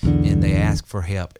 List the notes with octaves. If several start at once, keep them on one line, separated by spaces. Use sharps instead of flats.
B1 E2 D3